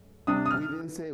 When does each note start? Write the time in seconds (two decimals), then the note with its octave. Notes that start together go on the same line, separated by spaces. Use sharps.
0.27 C3 G3 D4 D#6
0.46 D#6
0.51 F6